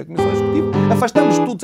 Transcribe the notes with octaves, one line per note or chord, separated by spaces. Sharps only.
E2 G#2 G4
G#2 D3 F#3 G3
E3 D4 G#4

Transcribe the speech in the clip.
a Comissão Executiva, afastamos todos